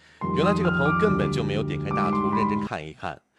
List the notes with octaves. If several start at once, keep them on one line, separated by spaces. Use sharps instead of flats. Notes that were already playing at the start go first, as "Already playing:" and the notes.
F2 D#3 G3 C6
D#6
F6
D6
D2 D3 G3
G#2 G3 D6
C6
B5